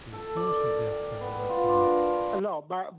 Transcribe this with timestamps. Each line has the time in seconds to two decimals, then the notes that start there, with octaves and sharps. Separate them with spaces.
0.12 A4
0.36 D5
0.55 A#4
0.86 G5
1.21 B3
1.49 F4
1.68 D4
1.81 A#4